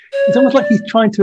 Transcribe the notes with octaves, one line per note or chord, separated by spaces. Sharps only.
C#5
D5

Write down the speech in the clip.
it's almost like he's trying to